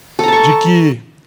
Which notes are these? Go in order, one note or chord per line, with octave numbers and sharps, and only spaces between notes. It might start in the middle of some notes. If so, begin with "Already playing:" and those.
A4 A5 A#5 C#6